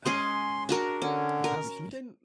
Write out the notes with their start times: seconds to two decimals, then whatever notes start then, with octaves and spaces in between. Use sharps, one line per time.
0.06 G#3 C#4 G#4 C6
0.69 D4 F#4 A#4
1.02 D3 C#4
1.44 A#4